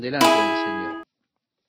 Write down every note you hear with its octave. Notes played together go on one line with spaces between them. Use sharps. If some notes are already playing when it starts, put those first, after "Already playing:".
E4 G#4